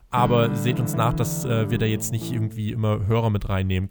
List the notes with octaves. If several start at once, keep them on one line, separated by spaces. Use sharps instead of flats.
D3 G3
G3
E3
E3
D4
G3
E3
A2
E3